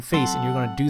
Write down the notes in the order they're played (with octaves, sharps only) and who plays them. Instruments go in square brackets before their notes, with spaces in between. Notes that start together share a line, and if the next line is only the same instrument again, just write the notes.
[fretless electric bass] F#3 C4 [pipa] A4 [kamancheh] F#5 [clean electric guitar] C6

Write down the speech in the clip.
face, and you're going to do